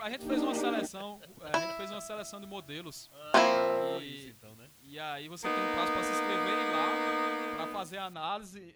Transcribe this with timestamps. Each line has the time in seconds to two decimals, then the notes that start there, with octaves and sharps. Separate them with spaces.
0.16 A#3 D4 D#4 G4
1.54 E4
3.34 F3 A#3 C4 D#4 E4
5.44 A#3 B3 D#4